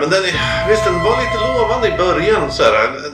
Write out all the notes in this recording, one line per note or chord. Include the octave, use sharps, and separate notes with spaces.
F1 B1 A#2 E5 C6